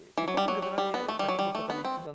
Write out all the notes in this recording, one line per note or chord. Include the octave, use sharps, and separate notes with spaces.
E3
F#3
G3
F#3
F#3
G3
B3
A3
G3
F#3
G3
A3
B3
C4